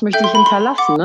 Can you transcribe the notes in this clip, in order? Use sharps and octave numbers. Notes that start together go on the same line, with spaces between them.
A4 E5 G5 G6
C6
B5
C6
F#5 D6